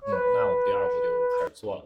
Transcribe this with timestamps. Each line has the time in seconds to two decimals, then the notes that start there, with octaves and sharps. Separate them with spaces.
0.02 C#5
0.12 B4